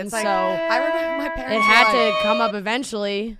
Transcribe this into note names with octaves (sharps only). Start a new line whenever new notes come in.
E4
C#6
D#5